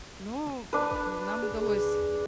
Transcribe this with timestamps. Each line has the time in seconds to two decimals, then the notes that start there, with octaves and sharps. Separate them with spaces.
0.73 D4 B4
1.43 G#4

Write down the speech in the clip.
Но нам удалось